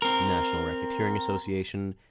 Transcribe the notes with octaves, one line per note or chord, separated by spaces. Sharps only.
C4 A#4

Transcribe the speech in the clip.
National Racketeering Association,